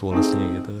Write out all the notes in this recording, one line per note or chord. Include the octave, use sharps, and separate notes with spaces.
A3 C4 D#4 G#4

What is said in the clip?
wolesnya gitu